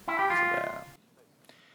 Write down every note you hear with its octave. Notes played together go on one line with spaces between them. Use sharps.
E4
G4
F4